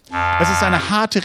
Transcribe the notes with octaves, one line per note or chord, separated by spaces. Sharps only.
F2 A5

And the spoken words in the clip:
Das ist eine harte